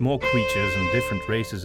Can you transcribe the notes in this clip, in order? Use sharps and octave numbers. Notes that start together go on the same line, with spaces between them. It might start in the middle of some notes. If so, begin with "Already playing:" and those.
C5